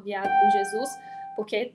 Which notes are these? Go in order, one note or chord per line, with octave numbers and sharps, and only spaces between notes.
G5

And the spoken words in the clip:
guiado por Jesus, porque